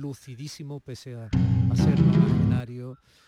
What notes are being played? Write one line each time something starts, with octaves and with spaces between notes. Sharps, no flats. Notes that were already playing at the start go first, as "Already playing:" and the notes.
A#1 F#2 C3
E2 G2 D#3 F#3
C#3 E3 G3
E3 F3 G#3
C#2 G#2 B2